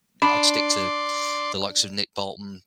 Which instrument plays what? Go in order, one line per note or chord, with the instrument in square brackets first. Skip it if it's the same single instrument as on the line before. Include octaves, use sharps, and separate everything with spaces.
[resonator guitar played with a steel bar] D4 [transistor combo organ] D5 C6 [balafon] B5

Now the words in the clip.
I'd stick to the likes of Nick Bolton.